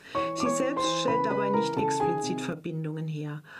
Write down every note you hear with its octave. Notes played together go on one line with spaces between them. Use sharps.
E3 C#5 C#6
E3 D6
C#5 C#6
E3
C5 C6
E3
C#3 B4 B5
C#3 B4 B5
E3 A#4 A#5
C#3 A4 A5
D#3 G#4 G#5
C3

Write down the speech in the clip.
Sie selbst stellt dabei nicht explizit Verbindungen her.